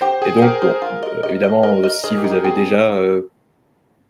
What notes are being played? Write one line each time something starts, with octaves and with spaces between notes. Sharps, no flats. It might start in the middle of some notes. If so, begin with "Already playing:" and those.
G4 C5
G4 G#4
G4 A#4
C5
F4
D#5
D#5
D#5
A#4 D#5
D#5
G#4 D#5
G4
D#4
G4
C4 G#4